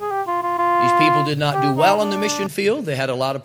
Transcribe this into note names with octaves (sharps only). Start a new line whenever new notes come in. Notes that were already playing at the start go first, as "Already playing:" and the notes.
G#4
G4
F4
F4
F4
G4
D#4
D4